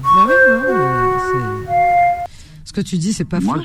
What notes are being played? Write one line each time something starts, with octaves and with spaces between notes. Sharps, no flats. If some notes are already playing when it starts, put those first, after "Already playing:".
C#6
C5
F#4
F5